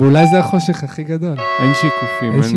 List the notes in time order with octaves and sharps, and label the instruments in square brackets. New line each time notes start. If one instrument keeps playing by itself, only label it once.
[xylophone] G5
[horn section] F#4 C#5 E5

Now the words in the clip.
ואולי זה החושך הכי גדול. אין שיקופים, אין.